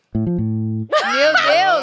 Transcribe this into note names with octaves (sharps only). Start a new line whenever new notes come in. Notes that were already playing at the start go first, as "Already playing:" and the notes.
A2
F3
A2